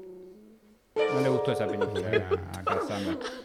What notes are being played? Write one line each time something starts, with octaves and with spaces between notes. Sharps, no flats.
G#2 A4 A#4 D5